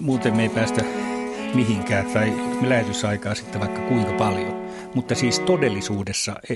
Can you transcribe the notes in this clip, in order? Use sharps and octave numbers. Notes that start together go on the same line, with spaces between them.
F#3 A3
G#3 B3
G#3 B3
A3 C#4
G#3 B3
F#3 A3
D#3 F#3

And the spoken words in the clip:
Muuten me ei päästä mihinkään tai lähetysaikaa sitten vaikka kuinka paljon. Mutta siis todellisuudessa,